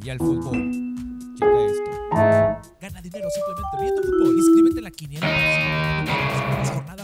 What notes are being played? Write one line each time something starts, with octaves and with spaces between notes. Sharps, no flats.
E2
B3 E7
G#4
G#2 E3 A3 A5 A#5
D5
D6
G5
G4
F#4
E4
E4
D#2 D#4
C2 C#3